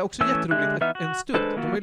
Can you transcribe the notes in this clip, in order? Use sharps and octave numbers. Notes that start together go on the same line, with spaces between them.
E3 A3 C#4 E6
D3 G#3 G4 E5 F#6
E3 B3 D#4 E5 F6
F#4
G#3 D4 A4 B4 C5
E3 A#3 B3 F4 F#4